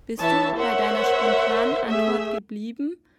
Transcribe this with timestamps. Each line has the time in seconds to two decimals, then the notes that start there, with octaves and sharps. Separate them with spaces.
0.19 E3 C#5 E5 A5
0.56 A#4 C5 C#5 E5 F#5
1.86 A3 G#4 E5